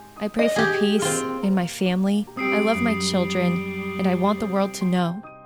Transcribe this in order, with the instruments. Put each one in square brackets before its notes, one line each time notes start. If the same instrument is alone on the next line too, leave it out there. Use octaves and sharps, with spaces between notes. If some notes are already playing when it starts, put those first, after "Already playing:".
[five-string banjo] D#5
[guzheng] G4 G#4
C4 F4
[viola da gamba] G3 [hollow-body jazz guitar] C4 G4 [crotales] D#6 C7 D7
[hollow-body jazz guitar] F#2